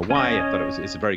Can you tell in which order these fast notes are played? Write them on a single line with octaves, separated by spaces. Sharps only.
C#4 D#5 C#5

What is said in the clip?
why. I thought it was it's a very